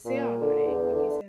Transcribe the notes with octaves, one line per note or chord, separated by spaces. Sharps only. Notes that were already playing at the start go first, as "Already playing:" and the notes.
A#2
D3
E2
D3